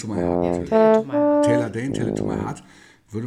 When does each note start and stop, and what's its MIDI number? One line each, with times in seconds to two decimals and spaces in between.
0.14 0.64 41
0.72 0.97 57
1.13 1.61 62
1.89 2.50 32